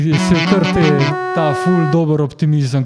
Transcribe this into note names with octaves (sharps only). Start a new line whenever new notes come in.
E3
F#3 E4
E3
F#3 D4
F#3
G4
F#3
F#4
D3 E4
F#4